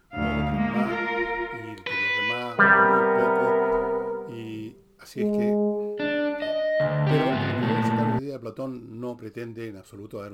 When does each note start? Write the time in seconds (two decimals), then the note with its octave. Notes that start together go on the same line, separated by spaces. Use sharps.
0.13 D2 F5
0.52 G#3 A#3
0.87 F4 A#4
1.87 B4
2.59 C3 G3 B3 A#4
5.18 G#3
6.00 D4
6.42 D#5
6.80 D2
7.07 C4 G4
7.32 G#2 B3
7.60 A#2 A3